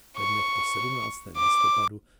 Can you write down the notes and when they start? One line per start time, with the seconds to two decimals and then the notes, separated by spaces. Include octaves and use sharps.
0.17 C#6
1.36 D6